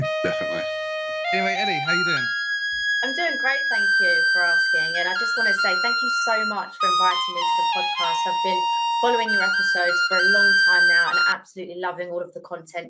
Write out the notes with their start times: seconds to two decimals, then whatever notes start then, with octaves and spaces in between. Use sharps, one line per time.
0.01 D#5
1.24 F5
1.56 G5
1.87 F6
2.17 G#6
3.71 G6
4.95 G#6
5.16 F6
5.37 G6
5.57 F6
6.80 D#6
7.11 C6
7.35 C6
7.42 A#5
7.73 G#5
7.96 C6
8.04 A#5
9.27 G6
9.41 F6
9.54 G6
9.89 F6
10.11 F6
10.19 G6
11.06 D#6
11.12 F6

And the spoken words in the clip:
Definitely. Anyway, Ellie, how you doing? I'm doing great, thank you for asking. And I just want to say thank you so much for inviting me to the podcast. I've been following your episodes for a long time now and absolutely loving all of the content